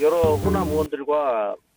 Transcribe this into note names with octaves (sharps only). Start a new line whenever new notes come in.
G2
E2 D3 F#3